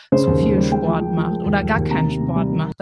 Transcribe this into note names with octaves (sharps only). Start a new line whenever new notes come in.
C#3 C5
D#2
D#2
G3
G#3 G5
F3
F3
F3
G#3
D#2
D#2
D#2
C3 A#5
C3
C3
G3
D#3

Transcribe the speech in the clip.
zu viel Sport macht oder gar keinen Sport macht.